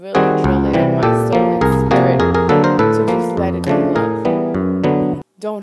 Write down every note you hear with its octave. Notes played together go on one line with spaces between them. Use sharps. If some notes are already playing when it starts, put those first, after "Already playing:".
D#3 G3 C4 F#4 G#4
C#2
C3 E3 G3
A#2 G4 A4
F3 A#3
C2 G#4 A#4
C3 F3 A#3 F#4 G#4
F2 G#4 A#4
G#4 A#4
D3 F#3 A#3 A4 B4
A#4 C5
A2 A4 B4
F3 A#3
F2
C#3 F3 A3 D4
A2 G#4 A#4
E3 G3 B3
F#2
D3 F#3 B3